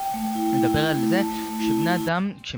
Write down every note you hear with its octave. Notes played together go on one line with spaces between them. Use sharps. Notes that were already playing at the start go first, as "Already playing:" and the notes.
Already playing: G5
A3
E4
E4
E4
A3
A3 A5
A3
E4
E4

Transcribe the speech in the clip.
מדבר על זה שבני אדם